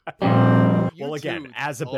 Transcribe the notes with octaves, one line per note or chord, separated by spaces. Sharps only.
F2 A#2 G3 C4